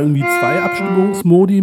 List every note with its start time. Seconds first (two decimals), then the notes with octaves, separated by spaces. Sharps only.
0.22 F4
0.78 G3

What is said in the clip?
irgendwie zwei Abstimmungsmodi